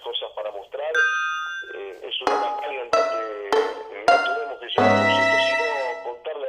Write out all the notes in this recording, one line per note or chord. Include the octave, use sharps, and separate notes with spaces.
D#6 F6 G6
G#4
E5
A4
F5
G#2 B3 C#4 E5 A#5 B6